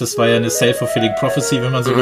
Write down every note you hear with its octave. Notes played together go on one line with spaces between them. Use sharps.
G#4
B4
D#5
C#5
D#5
E5
F#5
E5
C#5
A#4
A#4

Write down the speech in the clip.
Das war ja eine self-fulfilling prophecy, wenn man so mhm.